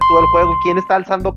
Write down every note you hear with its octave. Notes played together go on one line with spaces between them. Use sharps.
C6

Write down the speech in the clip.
tú el juego? ¿Quién está alzando